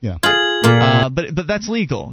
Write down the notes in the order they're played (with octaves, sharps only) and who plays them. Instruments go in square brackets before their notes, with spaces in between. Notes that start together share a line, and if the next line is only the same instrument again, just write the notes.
[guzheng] F4 G#4 [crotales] G#6 F#7
[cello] A#2 [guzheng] A#3 F4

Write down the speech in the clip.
Yeah. Right. Uh, but but that's legal.